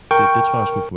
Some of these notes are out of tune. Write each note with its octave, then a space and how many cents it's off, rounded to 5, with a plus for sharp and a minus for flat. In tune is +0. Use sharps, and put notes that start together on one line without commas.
A#4 -10 G5 +0 C#6 +0